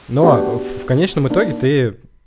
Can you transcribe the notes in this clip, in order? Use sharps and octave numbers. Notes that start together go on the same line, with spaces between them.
A3 B3 D4 F#4 G4
A#3 D4 D#4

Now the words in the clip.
Но в конечном итоге ты